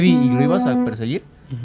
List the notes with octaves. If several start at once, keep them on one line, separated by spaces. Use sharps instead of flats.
B3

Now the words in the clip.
vi y lo ibas a perseguir,